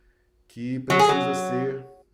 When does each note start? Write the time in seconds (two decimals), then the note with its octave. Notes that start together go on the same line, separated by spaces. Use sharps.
0.90 F#3
0.99 G#4
1.09 F#3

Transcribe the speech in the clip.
que precisa ser